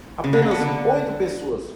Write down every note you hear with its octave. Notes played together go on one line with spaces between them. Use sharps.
C#3
D3
A#3
B3
D3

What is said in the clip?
Apenas oito pessoas